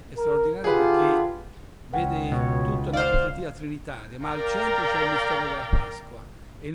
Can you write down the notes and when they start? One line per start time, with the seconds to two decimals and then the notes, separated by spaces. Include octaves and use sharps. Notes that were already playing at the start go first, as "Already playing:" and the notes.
0.17 A#4
0.64 D3 F4 G4 G#4 B4
1.93 C#2 C#4 B4 F#5 G5
2.32 B2 C#5
2.93 C5 D5 F5
4.24 A#4 D5 F5 G5 A#5